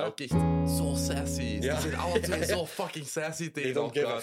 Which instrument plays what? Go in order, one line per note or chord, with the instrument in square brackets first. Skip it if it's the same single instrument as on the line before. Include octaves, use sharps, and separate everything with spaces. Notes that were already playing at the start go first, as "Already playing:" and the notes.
[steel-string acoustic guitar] E2 C#4 G#4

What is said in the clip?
ja. ook echt zo sassy is. Ja. Die zijn alle twee zo fucking sassy tegen don't give a elkaar.